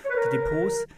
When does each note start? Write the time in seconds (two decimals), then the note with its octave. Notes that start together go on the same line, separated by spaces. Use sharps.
0.04 C#5
0.10 B4
0.16 A#4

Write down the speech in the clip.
Die Depots